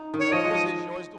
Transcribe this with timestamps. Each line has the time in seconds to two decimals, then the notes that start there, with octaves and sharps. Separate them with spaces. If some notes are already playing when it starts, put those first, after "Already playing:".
Already playing: D#4
0.14 D#3
0.19 C#5
0.32 F3 D#5
0.44 G#3